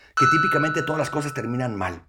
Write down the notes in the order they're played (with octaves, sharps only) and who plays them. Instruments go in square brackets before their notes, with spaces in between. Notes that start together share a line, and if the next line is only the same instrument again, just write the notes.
[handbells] E6 F#6